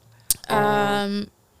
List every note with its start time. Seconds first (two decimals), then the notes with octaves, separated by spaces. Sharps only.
0.50 D2 C#3 G5 C6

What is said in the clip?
Um,